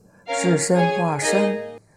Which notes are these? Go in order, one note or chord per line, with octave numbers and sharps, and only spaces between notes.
C#4 A#4 F5
G#4 C#5 G#5
A#3 D#4 G#4 D#5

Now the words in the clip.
是身化身，